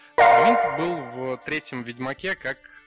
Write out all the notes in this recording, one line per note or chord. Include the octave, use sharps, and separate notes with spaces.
A#4 D5 F5 C6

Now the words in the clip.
Гвинт был в третьем Ведьмаке как